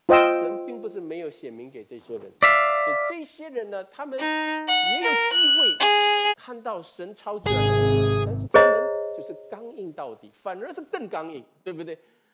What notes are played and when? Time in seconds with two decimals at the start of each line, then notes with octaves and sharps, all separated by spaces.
0.09 F4 C5 D#5 G5 E6
2.43 D5 E5 F5
4.19 D#4
4.68 F#5
5.01 A#4
5.33 F#6
5.80 G#4
7.46 G#1 C3 G#4
8.54 G#4 C5 C#5 D#5 A#5